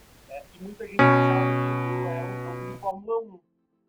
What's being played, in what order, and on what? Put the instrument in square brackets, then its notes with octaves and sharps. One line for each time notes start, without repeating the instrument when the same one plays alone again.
[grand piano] B2 [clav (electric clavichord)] C#4